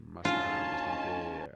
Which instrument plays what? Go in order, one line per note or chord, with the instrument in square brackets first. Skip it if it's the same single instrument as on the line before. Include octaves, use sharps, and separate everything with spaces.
[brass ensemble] D2 D#4 [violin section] C#4 G#5 A5 [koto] F4